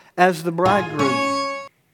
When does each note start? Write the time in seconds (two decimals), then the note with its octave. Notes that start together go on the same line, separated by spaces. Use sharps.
0.65 F4 G#4
0.99 C#4 C#5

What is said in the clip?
as the bridegroom.